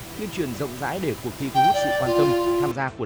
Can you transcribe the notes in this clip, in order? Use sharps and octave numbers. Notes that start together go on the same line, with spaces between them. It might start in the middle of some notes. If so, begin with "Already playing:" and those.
G5
D5
F4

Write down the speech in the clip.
tuyên truyền rộng rãi để cuộc thi thu hút sự quan tâm, tham gia của